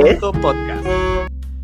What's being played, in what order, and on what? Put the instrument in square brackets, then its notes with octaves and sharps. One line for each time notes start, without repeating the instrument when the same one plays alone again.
[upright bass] D3 E4 [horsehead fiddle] G#4
[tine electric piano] G1 F#4 [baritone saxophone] F#3 [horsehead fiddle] C#5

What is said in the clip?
3 podcast.